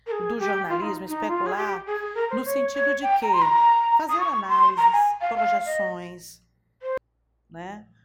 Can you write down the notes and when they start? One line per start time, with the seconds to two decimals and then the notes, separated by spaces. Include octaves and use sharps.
0.06 A#4
0.12 G#4
0.40 G4
0.69 F4
0.82 D#4
1.08 D#4
1.28 F4
1.46 G#4
1.56 G4
1.87 G#4
2.00 G#4
2.15 A#4
2.30 C5
2.45 C#5
2.74 C#5
3.02 G5
3.22 A#5
3.34 C6
3.42 A#5
4.10 D#6
4.19 C#6
4.49 C6
4.77 A#5
4.93 G#5
5.21 F5
5.36 F5
5.66 D#5
6.82 C5